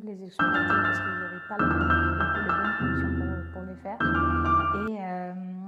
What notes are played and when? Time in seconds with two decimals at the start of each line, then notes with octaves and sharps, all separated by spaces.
0.39 G2 F3 E6 G6
0.54 F6 A6
0.70 E6 G6
0.84 F6 A6
1.59 E2 D3 F3 E6 G6
1.71 E6
1.81 F6
1.90 E6 G6
2.20 E6 G6
2.35 F6 A6
2.49 E6 G6
2.65 F6 A6
2.80 E2 C3 F3
4.00 E2 D3 F3 E6 G6
4.15 D6 F6
4.30 D6 F6
4.45 D6 F6
4.59 D6 F6